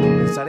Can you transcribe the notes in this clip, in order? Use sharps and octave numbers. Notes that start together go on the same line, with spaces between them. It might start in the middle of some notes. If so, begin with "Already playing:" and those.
Already playing: F2 C#3 A#3 D#4 G#4 A#4